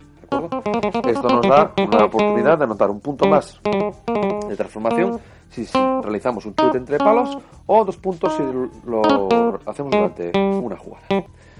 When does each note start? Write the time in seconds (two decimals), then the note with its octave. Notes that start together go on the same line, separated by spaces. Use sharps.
0.32 C#4
0.52 C4
0.66 G#3
0.74 A#3
0.83 G#3
0.95 A#3
1.04 C4
1.15 C#4
1.29 C4
1.43 G3
1.57 G#3
1.78 G3
1.92 A#3
1.99 G#3
2.19 G#3
3.23 G3
3.65 G#3
3.73 G3
3.80 G#3
4.08 A#3
4.15 G#3
4.23 G3
4.30 G#3
4.91 A#3
5.75 C4
6.59 D#4
7.00 C#4
8.26 D#4
9.04 D#4
9.10 C#4
9.31 A#3
9.92 G#3
10.34 G3
11.11 G3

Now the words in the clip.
¿De acuerdo? Esto nos da una oportunidad de anotar un punto más de transformación si realizamos un chute entre palos o dos puntos si lo hacemos durante una jugada.